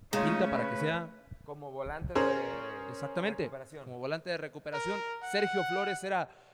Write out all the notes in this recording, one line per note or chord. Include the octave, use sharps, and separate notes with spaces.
C#3 G#3 A3 C#4 D#4 F4
B4
C#4 G#4 A#4 C5 C#5
A#4
F#5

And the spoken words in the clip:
Pinta para que sea Como volante de Exactamente. recuperación. Como volante de recuperación, Sergio Flores era